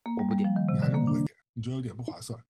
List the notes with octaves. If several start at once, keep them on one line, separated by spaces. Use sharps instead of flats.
A#3
G3
G3
F3
D#3
C3
D3
A#3
D4